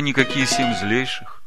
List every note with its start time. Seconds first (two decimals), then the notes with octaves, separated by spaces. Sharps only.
0.19 D#5
0.30 B4
0.41 G#5
0.51 F5
0.62 F#5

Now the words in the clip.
никакие семь злейших,